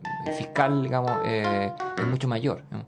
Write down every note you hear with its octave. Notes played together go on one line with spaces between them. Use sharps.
A5
D#3
E4
A4
F4
F#4
F#2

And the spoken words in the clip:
fiscal, digamos, eh, es mucho mayor.